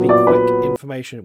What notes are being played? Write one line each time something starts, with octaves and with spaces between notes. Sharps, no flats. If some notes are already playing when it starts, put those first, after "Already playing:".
Already playing: A#2 F#3 B3
D5 D6
B4 B5